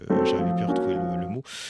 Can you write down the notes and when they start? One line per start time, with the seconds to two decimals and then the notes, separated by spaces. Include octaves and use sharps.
0.09 F#3 A3 C4
0.38 F3
0.67 A#3 C#4 F#4
0.95 F3